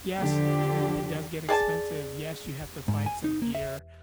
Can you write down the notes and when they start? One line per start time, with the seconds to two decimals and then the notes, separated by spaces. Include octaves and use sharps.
0.19 D3 F3 D4 G4
1.49 G#4 D5 G#5 A5
2.88 G#2
3.06 G#5
3.24 D#4
3.42 A#3
3.55 E5